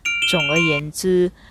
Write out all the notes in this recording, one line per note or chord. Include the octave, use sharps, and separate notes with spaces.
F6 D7 F7
E7 G7
F6
D7 F7
C6
D7 F7